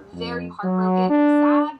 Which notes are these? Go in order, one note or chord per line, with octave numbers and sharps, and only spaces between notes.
F2
F#3
D4